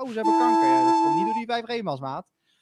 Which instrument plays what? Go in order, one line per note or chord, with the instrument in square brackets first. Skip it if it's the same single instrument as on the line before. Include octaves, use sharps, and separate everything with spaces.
[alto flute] E4 [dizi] A5